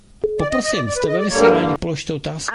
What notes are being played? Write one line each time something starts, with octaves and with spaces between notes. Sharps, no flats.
D5
D#5
D#5
D5
D5
B4
D#5
D5
G2 D3 G3 A#3 C#5
A#4
E4